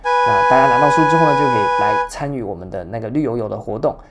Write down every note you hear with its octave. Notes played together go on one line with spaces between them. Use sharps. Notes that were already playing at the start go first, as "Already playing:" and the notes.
B4 G#5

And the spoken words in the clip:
那大家拿到书之后呢，就可以来参与我们的那个绿油油的活动，